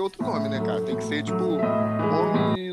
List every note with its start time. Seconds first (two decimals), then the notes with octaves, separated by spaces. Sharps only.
0.20 A2 E5
0.55 F#3 A3
0.92 A2
1.27 F#3 A3
1.59 E5
1.62 A2 D#5
1.99 E3 G#3
2.34 A2